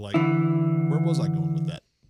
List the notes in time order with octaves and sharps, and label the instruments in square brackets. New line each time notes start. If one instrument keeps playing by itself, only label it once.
[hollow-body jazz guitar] D3 E3 E4